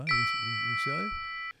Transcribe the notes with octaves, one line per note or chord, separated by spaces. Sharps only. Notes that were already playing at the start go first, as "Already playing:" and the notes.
E6 B6 D7